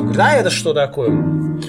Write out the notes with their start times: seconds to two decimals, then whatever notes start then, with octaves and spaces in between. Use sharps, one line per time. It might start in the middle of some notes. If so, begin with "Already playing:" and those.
Already playing: A#2 G#3 D4 F4
1.07 F2 D#3 A#3 D4 F4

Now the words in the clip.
Он говорит, а это что такое?